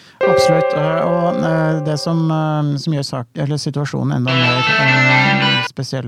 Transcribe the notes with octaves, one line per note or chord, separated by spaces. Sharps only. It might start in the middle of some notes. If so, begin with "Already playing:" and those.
G4 C5 C#5
E3
A4
A3
D4
G3
B4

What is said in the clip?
Absolutt. eh, Og eh, det som, eh, som gjør sak, situasjonen enda mer spesiell